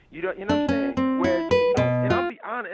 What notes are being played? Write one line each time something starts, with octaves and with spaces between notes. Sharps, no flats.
D4
C#4
C4
E4
B4
B2
F4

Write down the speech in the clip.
You don't, you know what I'm saying? Whereas you you don't, and I'll be honest.